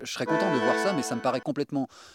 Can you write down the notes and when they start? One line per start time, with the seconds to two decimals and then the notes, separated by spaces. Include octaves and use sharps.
0.26 A3 E4 A4 B4
0.51 E5
0.61 F#5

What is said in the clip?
Je serais content de voir ça, mais ça me paraît complètement